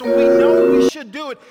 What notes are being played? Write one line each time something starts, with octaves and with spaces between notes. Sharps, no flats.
A#3 F4 A#4 C#5
F#4 A#4
C4 F#4 A#4